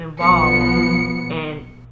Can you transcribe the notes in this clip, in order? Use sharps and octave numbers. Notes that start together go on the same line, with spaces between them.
B1 F3 B3 C#7